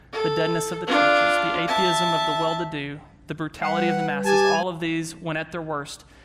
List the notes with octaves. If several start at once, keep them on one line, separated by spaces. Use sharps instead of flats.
A4
D4 F4
E5 A5
G3 B4 F#5
G4 G#5 A5